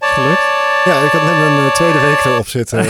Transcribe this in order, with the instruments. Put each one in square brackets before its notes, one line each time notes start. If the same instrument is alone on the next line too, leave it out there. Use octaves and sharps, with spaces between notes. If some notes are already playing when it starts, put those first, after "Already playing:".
[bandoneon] C#5 D5 A5